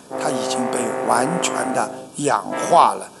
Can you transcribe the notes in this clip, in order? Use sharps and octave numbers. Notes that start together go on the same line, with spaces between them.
G#1 C3
A#1 D#2 C3 F3 E4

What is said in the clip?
它已经被完全的氧化了，